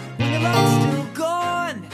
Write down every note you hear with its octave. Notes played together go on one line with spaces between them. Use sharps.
A#2
D3 A#3 G4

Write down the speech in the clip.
when the light's still gone,